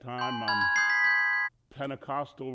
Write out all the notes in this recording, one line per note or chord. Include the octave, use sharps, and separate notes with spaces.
G#5 C6 G6
G#5 B5 F6 G#6
G#6
C6 D#6 G6 C7
B6
C6 G6 G#6
G6